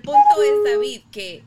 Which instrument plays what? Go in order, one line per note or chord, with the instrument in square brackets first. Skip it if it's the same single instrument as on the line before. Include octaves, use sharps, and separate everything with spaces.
[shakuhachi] G#5
G#5
G#4